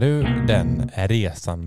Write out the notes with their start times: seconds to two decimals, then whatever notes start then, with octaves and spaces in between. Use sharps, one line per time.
0.22 C2 B2 A#3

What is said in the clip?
du den resan